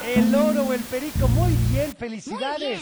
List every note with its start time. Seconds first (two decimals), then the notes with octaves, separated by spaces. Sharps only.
0.16 A3 B3
1.15 F1 A#1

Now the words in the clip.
El oro o el perico. Muy bien, felicidades.